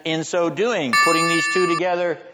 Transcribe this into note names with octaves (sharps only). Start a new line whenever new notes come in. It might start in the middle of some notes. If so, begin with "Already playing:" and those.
D6 A6 C#7